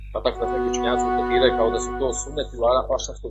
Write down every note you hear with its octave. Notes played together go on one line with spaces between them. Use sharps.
B3 F#4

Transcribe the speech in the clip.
Pa tako da se neki učenjaci utetiraju kao da su to sunneti u akšansko